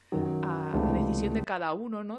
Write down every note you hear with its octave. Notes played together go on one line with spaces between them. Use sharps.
F#2 D#3 F#3
C#2 C3 E3 A3 D4